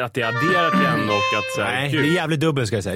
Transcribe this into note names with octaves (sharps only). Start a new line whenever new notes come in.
A#4
D5
D5
C5
A#4